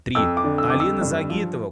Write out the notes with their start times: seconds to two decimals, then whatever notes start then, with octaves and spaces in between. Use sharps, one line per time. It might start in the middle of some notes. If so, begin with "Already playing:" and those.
0.15 F2 E6
0.37 D6
0.44 D3
0.58 E6
0.70 F2 D6
0.80 E6
1.01 G2
1.30 F3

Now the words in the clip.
Три. Алина Загитова.